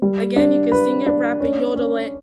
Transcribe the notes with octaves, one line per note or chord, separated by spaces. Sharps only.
G3
D4
B4
D4
C#4
C#4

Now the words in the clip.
Again, you can sing it, rap it, yodel it.